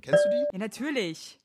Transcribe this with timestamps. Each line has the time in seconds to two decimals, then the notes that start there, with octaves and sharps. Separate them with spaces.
0.13 D5